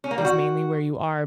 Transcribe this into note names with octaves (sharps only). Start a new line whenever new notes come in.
C#4
A#3
G3
F#4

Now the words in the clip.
is mainly where you are.